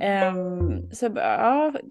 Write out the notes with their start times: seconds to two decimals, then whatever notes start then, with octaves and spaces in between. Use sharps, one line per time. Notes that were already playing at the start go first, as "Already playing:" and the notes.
0.22 C#5
0.60 F2